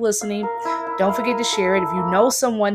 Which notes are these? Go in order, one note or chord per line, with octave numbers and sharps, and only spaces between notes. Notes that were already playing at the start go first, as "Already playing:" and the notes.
F5
A#4
E4
E4
F5
A#4
A4
E4
A#3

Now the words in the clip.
listening. Don't forget to share it. If you know someone